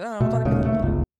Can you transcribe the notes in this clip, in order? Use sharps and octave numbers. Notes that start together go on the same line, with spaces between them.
B2 A3
D#1 D#2 C#3 G#3
D#2 A3
G1 C#2